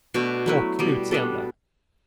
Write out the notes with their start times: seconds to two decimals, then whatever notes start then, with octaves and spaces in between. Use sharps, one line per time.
0.14 B2 A3 D4
0.46 F#3 A3 E4 B4
0.79 B2 G3 B3
1.11 G3 B3 D4 A4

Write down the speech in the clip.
och utseende.